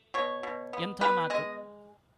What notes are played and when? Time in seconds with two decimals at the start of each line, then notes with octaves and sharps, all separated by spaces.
0.14 B2 C#5
0.43 B2
0.73 B3
1.01 B3 B4
1.30 G#3 D#5